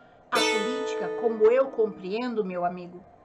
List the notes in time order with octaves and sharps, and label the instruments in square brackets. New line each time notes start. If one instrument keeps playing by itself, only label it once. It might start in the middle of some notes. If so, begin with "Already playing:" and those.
[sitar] D#4 A4 B4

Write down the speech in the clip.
A política, como eu compreendo, meu amigo,